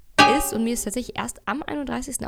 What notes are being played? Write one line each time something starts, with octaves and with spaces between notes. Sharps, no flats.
G4 G#4 C#5 G5 G#5